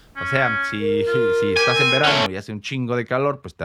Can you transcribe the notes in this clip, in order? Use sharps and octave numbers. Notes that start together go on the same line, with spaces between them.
C#4
A#4
F4
G4 G#5
C4
A3 C#4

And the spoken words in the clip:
o sea, si, si estás en verano y hace un chingo de calor, pues te